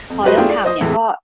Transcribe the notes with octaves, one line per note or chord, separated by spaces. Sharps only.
F2
F#3 F#4 G4 B4 C5 D#5
A3 D4 E4 F4 G#4 G5
D5
C5 D#5 D#6
E2 A2 C3 E3 G#3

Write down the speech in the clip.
พอเริ่มทำเนี่ยก็